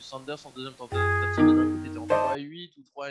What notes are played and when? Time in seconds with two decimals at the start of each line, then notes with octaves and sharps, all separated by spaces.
0.92 F#2 G#4
1.37 D#3 B3 D#4
2.10 C5 D5 D#5 A5